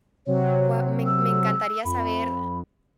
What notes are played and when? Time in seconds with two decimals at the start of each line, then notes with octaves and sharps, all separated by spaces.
0.26 C3 F#3 C#5
1.06 E6
1.85 F2 B5